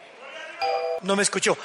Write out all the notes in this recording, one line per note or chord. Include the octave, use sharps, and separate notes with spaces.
B4 E5 G5